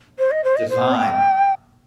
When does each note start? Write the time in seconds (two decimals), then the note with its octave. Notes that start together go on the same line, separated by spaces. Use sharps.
0.18 C5
0.31 D#5
0.44 C5
0.56 D#5
0.69 C5
0.97 G5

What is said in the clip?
divine,